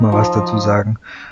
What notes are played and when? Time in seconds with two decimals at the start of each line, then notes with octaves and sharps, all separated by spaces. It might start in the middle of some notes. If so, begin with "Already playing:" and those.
Already playing: D#4 A#5
0.12 F3
0.35 F3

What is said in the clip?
mal was dazu sagen.